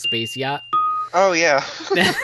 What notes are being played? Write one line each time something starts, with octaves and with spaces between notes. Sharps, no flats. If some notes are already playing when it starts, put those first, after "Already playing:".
F7
D#6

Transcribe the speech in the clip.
space yacht. oh yeah,